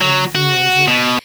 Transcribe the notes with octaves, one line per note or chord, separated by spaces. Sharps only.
F#3
F#4
B2